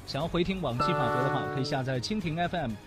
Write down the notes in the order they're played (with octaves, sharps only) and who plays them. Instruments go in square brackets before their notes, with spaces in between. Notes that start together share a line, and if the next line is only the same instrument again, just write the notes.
[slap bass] D3 [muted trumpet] D4 [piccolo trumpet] F#4 [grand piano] E6